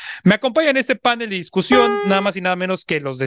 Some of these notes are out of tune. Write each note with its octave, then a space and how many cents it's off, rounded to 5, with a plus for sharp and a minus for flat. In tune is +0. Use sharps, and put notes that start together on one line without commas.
G#4 -30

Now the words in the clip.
Me acompaña en este panel de discusión, nada más y nada menos que los de